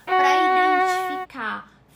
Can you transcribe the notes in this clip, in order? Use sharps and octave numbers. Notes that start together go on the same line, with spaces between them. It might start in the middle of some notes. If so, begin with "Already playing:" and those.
F#4